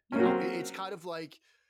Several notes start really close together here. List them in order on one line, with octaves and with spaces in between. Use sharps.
C#4 A#3 F#4 F#3 C4